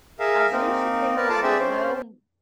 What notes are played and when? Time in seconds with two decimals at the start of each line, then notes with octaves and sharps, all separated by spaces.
0.20 G#4 A#4 E5 F5
0.52 A#3 C4 D#4
1.16 A#4 B4 D5
1.29 F4 A4 D5 F5 A5 D6
1.43 C4 D4 G#4 D5 E5 G5
1.59 C#4 C5